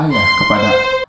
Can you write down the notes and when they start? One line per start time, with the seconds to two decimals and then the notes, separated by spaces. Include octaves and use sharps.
0.13 C6
0.59 C5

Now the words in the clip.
ayah kepada